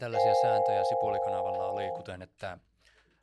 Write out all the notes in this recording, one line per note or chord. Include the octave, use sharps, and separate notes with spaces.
A#4 C5 F5 G5 G#5